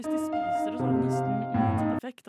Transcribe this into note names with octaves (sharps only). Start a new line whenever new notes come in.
D#4
F5
D#4
C3
F5
A2
D#4